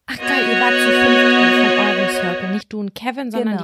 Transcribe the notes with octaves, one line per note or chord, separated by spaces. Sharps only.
B3 F#4 C#5 D#5